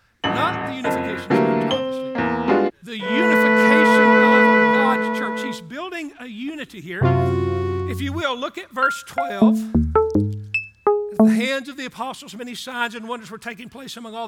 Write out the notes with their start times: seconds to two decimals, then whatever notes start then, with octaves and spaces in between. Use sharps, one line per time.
0.24 D#1 A1 F#7
0.84 F#1 F2
1.30 D3 E3 F#3 G3 A3 A#3
1.71 C4 G7
2.15 E2 A#3
2.48 G3 G#3 B3 D4 F4 F#4
3.05 A3 B4
7.01 F#2 C3 F4 F#4
8.83 F6
9.18 F5
9.42 A3
9.75 D#2
9.95 A4
10.15 G#2
10.54 E7
10.87 G#4
11.20 A3